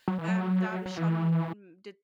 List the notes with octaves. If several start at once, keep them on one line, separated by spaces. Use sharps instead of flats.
F#3
E3
F#3
F#3
E3